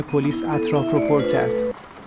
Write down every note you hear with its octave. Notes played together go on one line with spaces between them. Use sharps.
B3
E4
B3 A4
E4 E5
A3 D5
C5
D4 F4 B4
A4
A3 B4